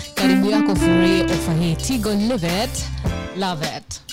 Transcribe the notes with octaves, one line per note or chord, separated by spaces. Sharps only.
C4
D4
E4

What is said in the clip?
karibu yako ufurahie ofa hii. Tigo live it love it.